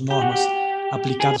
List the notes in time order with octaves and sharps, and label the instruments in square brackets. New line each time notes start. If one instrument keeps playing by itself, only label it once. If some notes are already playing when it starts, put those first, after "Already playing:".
[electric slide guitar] G4
F#4
G4
G#4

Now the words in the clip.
normas aplicadas